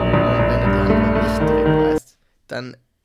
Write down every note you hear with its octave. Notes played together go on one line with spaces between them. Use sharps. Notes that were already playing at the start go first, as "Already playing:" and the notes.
Already playing: A#1 F#3
A#1
A#1
G2
A3
A3
D#3
D#3